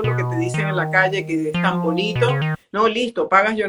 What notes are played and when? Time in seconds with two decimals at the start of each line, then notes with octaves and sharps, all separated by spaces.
0.04 B2
0.54 D#3
1.54 F3
2.16 B2
2.29 C#3
2.42 D#3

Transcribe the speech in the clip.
lo que te dicen en la calle, que es tan bonito, no, listo, pagas yo